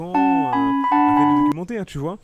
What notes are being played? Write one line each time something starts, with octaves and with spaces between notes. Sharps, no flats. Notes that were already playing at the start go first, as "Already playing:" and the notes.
C#4 D4 F#5 A5
C#4 G#5 B5
B5
D4 F#5 A5
G#5 B5